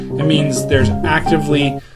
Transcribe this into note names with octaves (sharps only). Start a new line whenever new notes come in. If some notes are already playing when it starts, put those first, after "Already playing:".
Already playing: C2
C3
C#5
C2
D#5
C#3 D#5
C#2
F5
F3
C#2 G5
C#3
F5